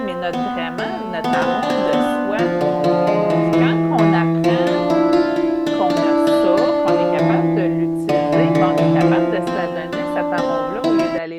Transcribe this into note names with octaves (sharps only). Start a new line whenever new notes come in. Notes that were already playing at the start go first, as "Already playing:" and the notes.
Already playing: C4
B3
A3
B3
C4
B3
D4
C4
B3
F3
D3
F3
G#3
E3
E3
E3
F3
D4
E4
F4
E4
D4
D4
E4
D4
D4
F3
E3
D3
E3
D3
E3
F3
C4
D4
C4
E4
E4